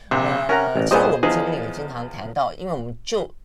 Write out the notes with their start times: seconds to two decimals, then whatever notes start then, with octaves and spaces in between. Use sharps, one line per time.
0.11 A#1 C3
0.49 C#4 A#4 F#5 A#5
0.76 A1
0.91 G2 A#2 B3 G#4 C5 D#5
1.23 E2 F3 B3 G#4 D#5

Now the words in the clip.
呃，其实我们节目里面经常谈到，因为我们就。